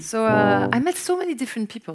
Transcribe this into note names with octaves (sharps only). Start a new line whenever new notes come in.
G2 B2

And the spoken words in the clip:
So uh, I met so many different people.